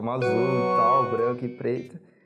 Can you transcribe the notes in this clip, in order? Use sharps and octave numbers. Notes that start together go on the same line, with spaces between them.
B2 F#3 F#4 B4 C#6